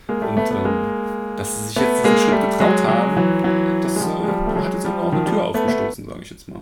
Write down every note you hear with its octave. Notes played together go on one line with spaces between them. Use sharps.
G#3 A#3
G3 A3
A3 B3
A3 B3
G#3 A#3
A3 B3
G#3 A#3
G3 A3
F#3 G#3
F#3 G#3
E3 F#3
E3 F#3
G#3
F3 G3
G#3
F3 G3
A3
F#3 G#3
F3 G3
D#3 F3
F3 G3
A3 B3
A3 B3